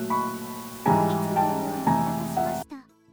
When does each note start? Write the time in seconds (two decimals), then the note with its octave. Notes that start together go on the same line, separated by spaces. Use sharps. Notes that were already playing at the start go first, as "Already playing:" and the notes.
Already playing: A#2 F#3 A3 F#6
0.10 B5 C#6
0.86 G#2 E3 G3 G#5 A#5
1.36 G5 A5
1.86 F2 C3 E3 A3 G#5 A#5
2.37 E5 F#5